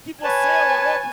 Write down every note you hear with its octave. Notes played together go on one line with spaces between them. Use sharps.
B4 C#5 G#5 A5